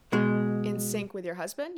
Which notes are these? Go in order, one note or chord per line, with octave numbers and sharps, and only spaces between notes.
B2 G#3